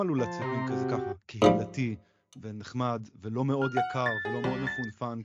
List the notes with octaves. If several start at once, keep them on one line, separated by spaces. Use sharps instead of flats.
F3 C5 A5
C3 A#5 C6
F#4 G4
G#2 F3 G3
F6
F#5
A6
G#4
C2
A6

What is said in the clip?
עלול לצאת מין כזה ככה, קהילתי. ונחמד ולא מאוד יקר ולא מאוד מפונפן